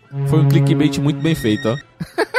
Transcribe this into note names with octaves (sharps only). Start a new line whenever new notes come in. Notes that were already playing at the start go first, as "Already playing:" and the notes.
C#3
A#6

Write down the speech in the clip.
foi um clickbait muito bem feito, ó.